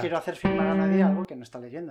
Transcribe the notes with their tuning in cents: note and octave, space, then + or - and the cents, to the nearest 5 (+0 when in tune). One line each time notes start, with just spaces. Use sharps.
G3 -30